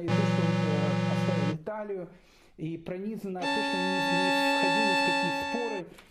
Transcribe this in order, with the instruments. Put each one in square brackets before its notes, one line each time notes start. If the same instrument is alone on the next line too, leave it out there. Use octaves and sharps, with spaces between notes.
[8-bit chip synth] A#2 E3 F#3
[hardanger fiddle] C#4 A5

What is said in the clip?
и то, что он э, оставил Италию, и пронизано то, что не, не входил ни в какие споры.